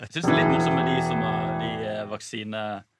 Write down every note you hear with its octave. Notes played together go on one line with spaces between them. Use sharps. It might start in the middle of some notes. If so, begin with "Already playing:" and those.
E1 E3